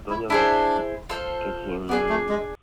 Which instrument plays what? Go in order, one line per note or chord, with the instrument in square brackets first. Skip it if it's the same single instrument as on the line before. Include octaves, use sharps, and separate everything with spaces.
[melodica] E4
[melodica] D4 [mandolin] E4 G#4 C5
[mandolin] F4 A4 C5
[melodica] B3 [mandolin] D4 G#4 D5
[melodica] A3
G#3